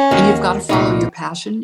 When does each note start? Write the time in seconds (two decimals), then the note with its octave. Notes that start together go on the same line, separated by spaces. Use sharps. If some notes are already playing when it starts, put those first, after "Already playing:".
Already playing: C#4
0.11 D#2 D#3 A#3 D#4 F#4
0.69 C2 A#2 A3 D#4